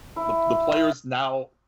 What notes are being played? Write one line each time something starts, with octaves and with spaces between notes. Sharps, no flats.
E4